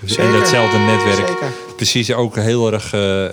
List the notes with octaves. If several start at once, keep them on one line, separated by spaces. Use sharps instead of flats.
F#4 A#4